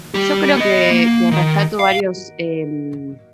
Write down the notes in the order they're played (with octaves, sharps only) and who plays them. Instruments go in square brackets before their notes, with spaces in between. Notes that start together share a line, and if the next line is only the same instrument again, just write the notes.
[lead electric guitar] G3 G4
B3 D#5
A#3
D#3
F5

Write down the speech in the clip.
yo creo que, rescato varios em,